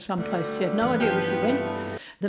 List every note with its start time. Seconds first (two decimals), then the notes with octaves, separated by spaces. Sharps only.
0.18 D2 D3 G3 A3
0.81 G2 E3 B3
1.00 F3 G4
1.49 A3